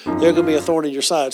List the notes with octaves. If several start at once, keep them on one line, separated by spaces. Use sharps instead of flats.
G#1 F#2 F3 D#4
F4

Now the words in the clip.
they're going to be a thorn in your side.